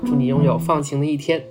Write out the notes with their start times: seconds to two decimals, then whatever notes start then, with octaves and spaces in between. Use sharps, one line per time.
0.03 B3
0.36 E3